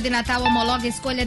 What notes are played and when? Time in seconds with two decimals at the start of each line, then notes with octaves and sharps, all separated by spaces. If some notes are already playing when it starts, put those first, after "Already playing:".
0.46 A5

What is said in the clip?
de Natal homologa escolha